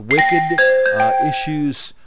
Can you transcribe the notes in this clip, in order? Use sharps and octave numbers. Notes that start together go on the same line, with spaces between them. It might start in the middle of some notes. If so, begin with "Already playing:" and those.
C7
G5 A#6
C5 G#6
G6
G5